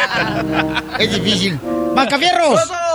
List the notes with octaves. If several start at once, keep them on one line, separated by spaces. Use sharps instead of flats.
C2 D#3
A#1 F#2
D#2 B3 E4 F4 C5 D5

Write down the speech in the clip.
es difícil. ¡Mascafierros!